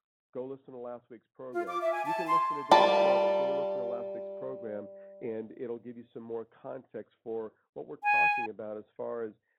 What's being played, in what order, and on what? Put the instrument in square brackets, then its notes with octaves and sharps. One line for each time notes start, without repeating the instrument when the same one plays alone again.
[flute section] F4
D6
E5
G#5
A5
C6
[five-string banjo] G3 F4 A#4 A5 B5
[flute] G#5